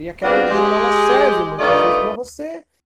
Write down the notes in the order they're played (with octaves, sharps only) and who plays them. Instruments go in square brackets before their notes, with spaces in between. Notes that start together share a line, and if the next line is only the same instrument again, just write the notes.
[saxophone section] B3 C4 D4 F4 F#4 G#4
G#3 G4
G2 D#3 A3 F4 D5 D#5